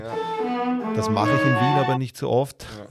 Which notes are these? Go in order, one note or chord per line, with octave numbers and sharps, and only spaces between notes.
A4
B3
A3
D#4 C#5
F#4 A5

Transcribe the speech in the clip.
Ja. Das mache ich in Wien aber nicht so oft, ja.